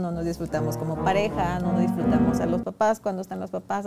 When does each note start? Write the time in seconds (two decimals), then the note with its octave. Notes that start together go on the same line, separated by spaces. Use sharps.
0.11 C#2
0.49 A#2 D#3
0.93 D#2 D#3 E3
1.27 C2 D3
1.61 A2 F#3 A#3
1.97 F#1 C#2 B2 G3 A#3 B3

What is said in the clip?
no nos disfrutamos como pareja, no nos disfrutamos a los papás cuando están los papás,